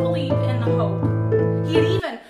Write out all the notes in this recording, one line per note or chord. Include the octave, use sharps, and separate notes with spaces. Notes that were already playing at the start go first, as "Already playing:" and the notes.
Already playing: A2 E3 C5
A2 D5
E3 B4
A2
A4
E3 B4
A2 A4